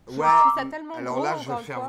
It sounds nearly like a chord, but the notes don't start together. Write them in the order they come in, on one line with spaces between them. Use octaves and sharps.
A#5 D6 E6 C6